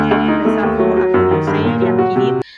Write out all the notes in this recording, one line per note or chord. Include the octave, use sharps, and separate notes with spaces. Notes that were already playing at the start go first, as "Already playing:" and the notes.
Already playing: D2
D2
D#4
A3
D#2
F#3
F#3
F#2
D#3
G2
A#2
F#3
F#4
C3